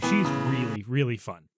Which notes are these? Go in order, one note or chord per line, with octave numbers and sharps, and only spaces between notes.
E3 B3
C#3
C#3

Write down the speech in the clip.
She's really, really fun.